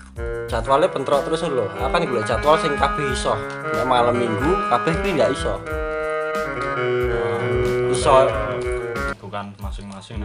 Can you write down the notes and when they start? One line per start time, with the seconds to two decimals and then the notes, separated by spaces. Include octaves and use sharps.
0.18 A#2
0.65 C#3
0.80 E3
1.68 E3
1.74 G3
2.06 G#3
2.21 G#3
2.37 G#3
2.53 G#3
2.68 G#3
3.00 G#3
3.31 C#3
3.63 D#3
3.85 C#3
3.94 D#3
4.13 G3
4.26 E3
4.41 G#3
4.88 G3
5.19 E3
5.34 E3
5.66 D#3
6.33 D#3
6.45 C#3
6.55 B2
6.60 C#3
6.76 B2
7.07 A#2
7.39 B2
8.01 B2
8.27 B2
8.32 C#3
8.48 B2
8.64 B2
8.79 A#2
8.95 C#3